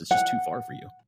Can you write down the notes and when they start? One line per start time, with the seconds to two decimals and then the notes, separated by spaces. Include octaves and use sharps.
0.11 F#5